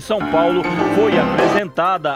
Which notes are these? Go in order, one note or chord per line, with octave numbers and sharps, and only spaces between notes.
D2
D#3 F3 C#7
A2 D4 G4
C#2 F3 B3 C4
E4 F#4 G4 A4 D5 D#5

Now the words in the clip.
São Paulo foi apresentada